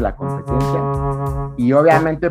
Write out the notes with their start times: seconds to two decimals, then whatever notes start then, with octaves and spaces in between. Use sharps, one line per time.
0.18 C#3
0.44 C#3
1.92 C#3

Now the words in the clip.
la competencia. Y obviamente,